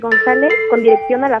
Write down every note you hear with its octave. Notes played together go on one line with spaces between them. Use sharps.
A4 A6
A4 C7
G5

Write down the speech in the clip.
González, con dirección a la